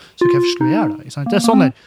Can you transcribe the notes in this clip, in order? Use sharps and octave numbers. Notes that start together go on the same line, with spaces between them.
F4
D#4
A#3
A#3
C4